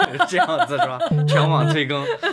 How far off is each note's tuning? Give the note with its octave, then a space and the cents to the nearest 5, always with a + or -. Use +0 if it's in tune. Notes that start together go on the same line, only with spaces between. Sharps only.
D3 +20